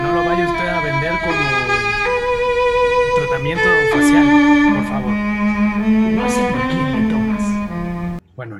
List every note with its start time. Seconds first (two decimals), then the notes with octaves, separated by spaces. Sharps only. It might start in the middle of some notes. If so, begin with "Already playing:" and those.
Already playing: F4
0.54 E4
1.30 G#4
1.68 G#4
2.05 B4
3.56 A4
3.93 D4
4.68 G#3
5.05 G#3
5.82 A3
6.19 B3
6.56 C4
6.94 A3
7.32 G#3
7.69 F3